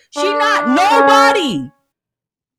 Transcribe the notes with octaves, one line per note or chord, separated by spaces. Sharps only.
D4
C#4